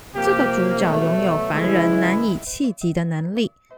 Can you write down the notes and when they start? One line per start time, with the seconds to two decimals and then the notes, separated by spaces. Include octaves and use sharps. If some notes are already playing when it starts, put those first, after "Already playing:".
0.14 C3 F3 A#3 G4
0.84 B2 F#3 A3
1.53 C#3 E3 G#3 E4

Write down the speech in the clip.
这个主角拥有凡人难以企及的能力。